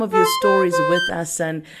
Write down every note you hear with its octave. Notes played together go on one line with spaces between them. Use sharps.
A4
C6
C5
C5
G6